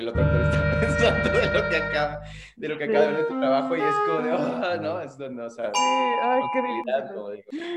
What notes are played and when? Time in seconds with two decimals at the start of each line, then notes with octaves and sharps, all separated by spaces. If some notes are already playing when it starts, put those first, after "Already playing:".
0.15 G#1 D#2 D3 G3 A#4
2.94 A#4
3.29 C4
3.80 G#4
4.17 B3
4.71 G#2
5.74 G#5 B5 D7 F7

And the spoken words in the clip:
el otro actor está pensando de lo que acaba, de lo que acaba de ver en tu trabajo y es como de, oh, no, es donde, o sea, sí, ay, qué ridículo.